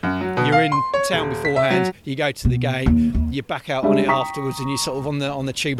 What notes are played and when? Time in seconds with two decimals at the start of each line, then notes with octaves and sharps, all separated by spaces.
0.03 F#2
0.21 F#3
0.37 B2
0.52 F5
0.72 C6
0.94 C#5
1.13 D#1
1.45 B6
1.56 E5
1.70 F#3
2.45 B2
2.86 D#2
3.15 D#2
3.83 G3 G#3 D4 G4 E5
4.08 G5 A#5 C#6 D#6 B6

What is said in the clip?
you're in town beforehand, you go to the game, you're back out on it afterwards, and you're sort of on the on the tube